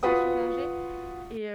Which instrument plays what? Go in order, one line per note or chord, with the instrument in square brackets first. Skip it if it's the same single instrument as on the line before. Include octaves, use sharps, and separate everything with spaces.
[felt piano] F4 F#4 B4 F#5 D#6